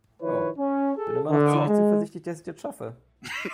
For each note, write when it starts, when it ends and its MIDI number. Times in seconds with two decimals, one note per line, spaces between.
0.21 0.49 51
0.21 0.49 53
0.21 0.49 64
0.21 0.49 71
0.21 0.49 73
0.58 0.91 61
0.96 1.21 68
0.96 1.21 69
1.29 1.66 50
1.67 2.00 56